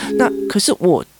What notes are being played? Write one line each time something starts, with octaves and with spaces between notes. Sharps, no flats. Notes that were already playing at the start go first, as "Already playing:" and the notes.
Already playing: G#3 C#4 F4
G#4
G4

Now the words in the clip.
那可是我。